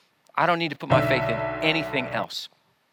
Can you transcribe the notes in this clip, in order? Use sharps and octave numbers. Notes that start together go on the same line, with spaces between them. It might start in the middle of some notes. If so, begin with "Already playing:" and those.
B1 D3 E5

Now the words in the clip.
I don't need to put my faith in anything else.